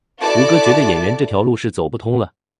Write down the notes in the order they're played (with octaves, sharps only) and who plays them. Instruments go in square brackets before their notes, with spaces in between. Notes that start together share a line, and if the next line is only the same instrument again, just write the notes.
[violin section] E4 F#4 A4 D5 A5 D6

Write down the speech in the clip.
胡歌觉得演员这条路是走不通了，